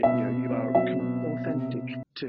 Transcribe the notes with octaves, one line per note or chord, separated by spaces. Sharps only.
B2 E5
B2
C4
F#3 E5
B2
B2
C3
C3